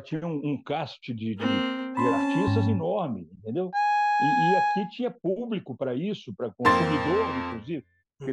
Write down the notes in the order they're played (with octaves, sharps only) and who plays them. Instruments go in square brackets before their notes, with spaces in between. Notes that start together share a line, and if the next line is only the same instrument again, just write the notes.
[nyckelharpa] A#3 C4
[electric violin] C#4 [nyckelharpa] A5 [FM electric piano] B5 C6
[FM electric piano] G#2
[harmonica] G#5
[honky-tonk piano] F2 A#3 C4 C6 A6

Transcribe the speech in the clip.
tinha um, um cast de, de, de, artistas enorme, entendeu? E, e aqui tinha público para isso, para consumidor, inclusive, porque